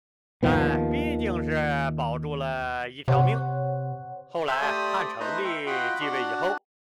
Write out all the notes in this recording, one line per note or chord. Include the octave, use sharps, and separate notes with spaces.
D#2 D#3 F3 B3
C3 C5 C#5 F#5
A4 C5 E5
A3 G4 C5 D5 D#6
A3 D#4 B4 C5 A#5
E5 G5
F4 F#4 D#5 F#5 G5 B5
D4 F#4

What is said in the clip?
但毕竟是保住了一条命。后来，汉成帝继位以后，